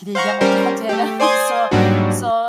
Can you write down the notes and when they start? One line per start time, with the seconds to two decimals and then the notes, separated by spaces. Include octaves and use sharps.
0.15 C5 F5 F#5 A#5 C#6
0.41 G3 C#4 G4 A#4 C5
0.89 A3 G4
1.20 C5 D5 G#5 C6 D#6 G#6
1.71 G#2 F#3 G3 A#3 D4 F#4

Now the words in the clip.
krig jeg måtte håndtere. Så, så